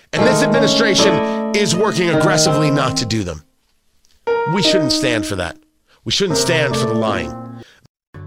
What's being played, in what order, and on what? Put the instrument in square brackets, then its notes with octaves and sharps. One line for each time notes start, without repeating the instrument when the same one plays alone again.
[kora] D#3 G#3 A3
C#4
A3 E4 D5 D#5
D#5
D#3
C4
[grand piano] A#4
D#4
[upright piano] C3 [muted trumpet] A#4
[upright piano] A3 [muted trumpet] D5
[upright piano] A#2 [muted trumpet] C4